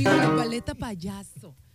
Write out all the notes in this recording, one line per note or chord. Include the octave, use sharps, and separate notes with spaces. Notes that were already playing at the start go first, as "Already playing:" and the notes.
G3
D#4
F#3
D#3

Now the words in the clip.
Digo, la paleta payaso.